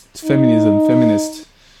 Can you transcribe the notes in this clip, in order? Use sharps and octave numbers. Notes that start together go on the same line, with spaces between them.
D#4